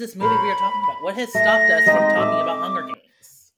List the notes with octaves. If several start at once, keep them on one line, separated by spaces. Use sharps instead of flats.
A#4 C5 C#5 B5
A3 A#6
G#3 C4 D#4
A4 D#5 E5 D6